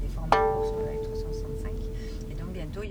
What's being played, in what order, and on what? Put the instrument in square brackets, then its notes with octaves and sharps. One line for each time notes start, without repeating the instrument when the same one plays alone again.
[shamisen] G3 [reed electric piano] A4